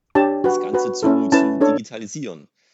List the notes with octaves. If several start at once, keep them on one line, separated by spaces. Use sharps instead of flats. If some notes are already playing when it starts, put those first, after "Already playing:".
D4 G4 C#5 A5
F#4 B4
F#4 B4
C#4 E4 A4
C#4 E4 B4 A5
D4 A4 C#5